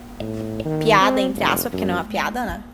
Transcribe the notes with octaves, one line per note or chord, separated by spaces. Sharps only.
A2
D#3
C4
F1
F#2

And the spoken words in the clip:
piada, entre aspas, porque não é uma piada, né?